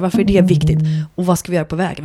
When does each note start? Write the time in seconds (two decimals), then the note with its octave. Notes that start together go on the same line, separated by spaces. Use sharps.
0.14 A#3
0.26 G3
0.38 F#3
0.50 D3
0.62 D#3